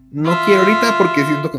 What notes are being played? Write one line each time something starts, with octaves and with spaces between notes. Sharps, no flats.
F4 E5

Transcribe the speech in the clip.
No quiero ahorita porque siento que